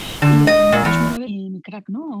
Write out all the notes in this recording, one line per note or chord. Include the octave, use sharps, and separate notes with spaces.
D3
D#5
A#2
E2